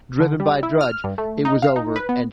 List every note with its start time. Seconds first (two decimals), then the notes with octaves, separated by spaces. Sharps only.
0.20 D3
0.40 G3
0.63 E4
0.81 F6
1.04 G2
1.18 A3
1.45 D#4
1.62 F5
1.76 D#4
1.96 B4
2.09 B3